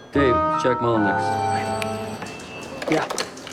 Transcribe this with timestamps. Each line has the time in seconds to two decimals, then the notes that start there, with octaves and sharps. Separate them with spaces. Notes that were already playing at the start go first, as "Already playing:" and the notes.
0.15 E2 D#4 D#6
0.53 A#5 E6
0.94 G#2 C#3 F3 G5 A5 F#6
1.29 A3